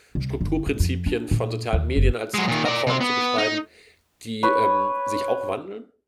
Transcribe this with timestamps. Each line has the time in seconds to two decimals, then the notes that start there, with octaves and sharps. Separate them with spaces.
0.15 C2
0.41 G1
0.66 G#2
0.80 F2
1.06 D4
1.31 A#2
1.73 D#2
1.96 F#1
2.34 F#3 G#3
2.48 A#2 D#3
2.65 A#4 D5
2.87 C3 C4
3.01 B3
3.38 D#4
4.43 B4 C#5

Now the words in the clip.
Strukturprinzipien von sozialen Medien als, als Plattformen zu beschreiben, die ähm, sich auch wandeln.